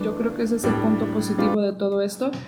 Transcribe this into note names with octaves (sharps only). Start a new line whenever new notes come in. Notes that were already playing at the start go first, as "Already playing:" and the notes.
Already playing: E3 A3 D4
A2 G3 D4
E3 G3 D4 F4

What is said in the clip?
yo creo que ese es el punto positivo de todo esto,